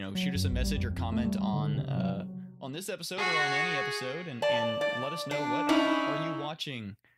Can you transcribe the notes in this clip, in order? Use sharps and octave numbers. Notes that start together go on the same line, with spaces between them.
F#3
F#2
A#1
G3
F2
F2
A3
G3
D3
C3
F#3
F#4 G#4
D5 A5
D5
D4
C#4 D#4 E4